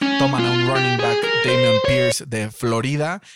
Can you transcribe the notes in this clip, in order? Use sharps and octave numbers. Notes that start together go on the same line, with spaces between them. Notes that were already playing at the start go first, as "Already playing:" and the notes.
C#4
F4
G4
G#4
A#4
C5
C#5